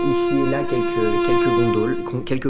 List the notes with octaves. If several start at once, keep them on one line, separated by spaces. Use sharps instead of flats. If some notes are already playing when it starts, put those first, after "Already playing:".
Already playing: F4
F4